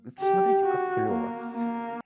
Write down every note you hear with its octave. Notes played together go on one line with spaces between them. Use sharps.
G4
F#4
A#3
A#3